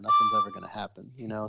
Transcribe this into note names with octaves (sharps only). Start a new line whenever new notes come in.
D6